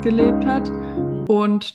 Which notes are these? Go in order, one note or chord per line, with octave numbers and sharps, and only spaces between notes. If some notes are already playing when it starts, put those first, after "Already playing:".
Already playing: C#2
C#2 C#3 G#3 D#4
C#2 C#3 G#3 F4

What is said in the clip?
gelebt hat mhm. und